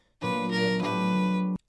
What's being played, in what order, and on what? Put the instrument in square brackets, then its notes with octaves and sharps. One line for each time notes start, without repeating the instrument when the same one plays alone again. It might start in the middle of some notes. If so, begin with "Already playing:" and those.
[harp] A#2 F#3 B3 D4 F4 [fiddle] B4
[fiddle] A#4
[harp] F#3 A3 D4 G4 [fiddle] B4